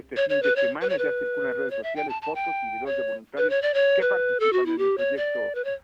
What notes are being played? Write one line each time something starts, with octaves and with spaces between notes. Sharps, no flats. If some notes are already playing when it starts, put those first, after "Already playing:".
C#5
C#5
B4
C#5
B4
C#5
B4
C#5
E5
G5
A5
A5
G5
C#5
B4
C#5
D5
C#5
B4
A4
F#4
E4
G4
C#5
D5
B4
C#5